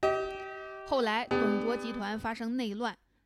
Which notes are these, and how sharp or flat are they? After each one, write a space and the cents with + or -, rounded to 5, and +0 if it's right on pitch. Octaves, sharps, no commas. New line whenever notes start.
G4 -20 D#5 +35
B3 +25 D4 +20 G4 +40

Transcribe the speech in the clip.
后来，董卓集团发生内乱，